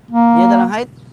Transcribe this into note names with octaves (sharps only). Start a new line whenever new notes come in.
A#3